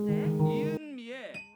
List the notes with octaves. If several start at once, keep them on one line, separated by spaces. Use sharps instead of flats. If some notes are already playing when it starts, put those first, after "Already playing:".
Already playing: G#3
D#3
D#3
D#3